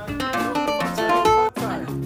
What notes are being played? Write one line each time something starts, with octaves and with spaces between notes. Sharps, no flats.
C4
A#2
D4
D5
F2
A3
F4
A4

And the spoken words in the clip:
Hallo Pforzheim.